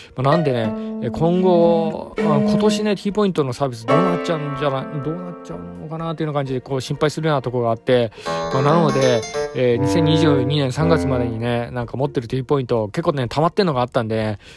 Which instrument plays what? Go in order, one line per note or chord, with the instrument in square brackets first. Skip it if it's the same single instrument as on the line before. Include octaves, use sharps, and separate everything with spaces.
[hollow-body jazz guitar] D#5 F#5
A3
[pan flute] G#3
[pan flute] G#3 [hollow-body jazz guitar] A4 A#4 F#5
[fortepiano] C4 A4 C#5 D5 E5
[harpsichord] E2
F2
C#2
D#3
A4
F5
D3
[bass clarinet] G2
F2